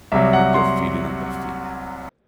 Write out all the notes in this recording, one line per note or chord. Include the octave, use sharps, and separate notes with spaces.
C2 C3 F#3 E5
F#5
C6